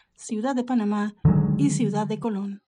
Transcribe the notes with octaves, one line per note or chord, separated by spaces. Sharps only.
D3 D#3 F#3 G#3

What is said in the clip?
Ciudad de Panamá y Ciudad de Colón.